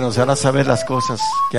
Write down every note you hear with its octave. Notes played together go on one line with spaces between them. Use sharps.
G#4
A4
G#4
F#5
E5
C6
A5
C#6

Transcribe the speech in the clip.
nos hará saber las cosas que